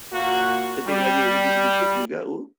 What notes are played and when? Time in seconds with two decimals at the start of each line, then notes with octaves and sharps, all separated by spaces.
0.12 A#2 A#3 F#4
0.87 G3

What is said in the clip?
Ketika rezeki sedikit juga